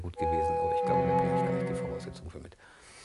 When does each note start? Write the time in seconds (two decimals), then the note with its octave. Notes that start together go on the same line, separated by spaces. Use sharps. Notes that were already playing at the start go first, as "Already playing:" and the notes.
0.17 B4 G#5
0.82 C3 F3 F#3